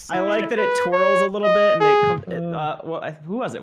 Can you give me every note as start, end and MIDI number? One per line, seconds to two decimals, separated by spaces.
0.13 0.48 64
0.58 0.86 71
0.93 1.24 73
1.44 1.76 75
1.81 2.13 68